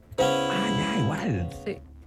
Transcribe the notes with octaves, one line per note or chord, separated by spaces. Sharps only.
C#3 B3 C#4 E4 C5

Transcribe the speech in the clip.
Ah, ya, igual. Sí.